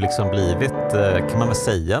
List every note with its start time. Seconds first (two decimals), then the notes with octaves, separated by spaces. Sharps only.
0.02 E1 D5 F#5
0.20 B4 D5
0.37 E2 D3 A3 C5
0.55 C5
0.74 E1 B4 D5
0.85 D5
0.92 C5
1.09 E2 D3 A3 B4 D5
1.21 B4
1.27 C5
1.45 B1 B4